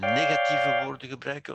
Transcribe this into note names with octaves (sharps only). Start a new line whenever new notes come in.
C#5 D5 F5 G5